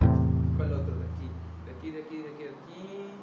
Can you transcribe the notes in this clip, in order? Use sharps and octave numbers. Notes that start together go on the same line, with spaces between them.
E2 A2 C3